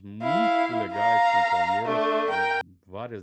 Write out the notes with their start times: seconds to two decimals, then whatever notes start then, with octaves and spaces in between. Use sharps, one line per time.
0.22 E4 F5
0.93 F5 A#5
1.85 A3 D4
2.29 A#4 G5